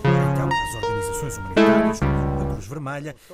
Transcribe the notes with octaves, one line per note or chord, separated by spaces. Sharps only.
C#3 F3
A#5
A#4
G#3 A3 E4
C#2 G3